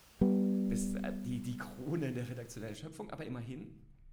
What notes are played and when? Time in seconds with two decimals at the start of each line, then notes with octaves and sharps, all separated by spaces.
0.21 G3 B3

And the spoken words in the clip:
das, äh, die, die Krone der redaktionellen Schöpfung, aber immerhin,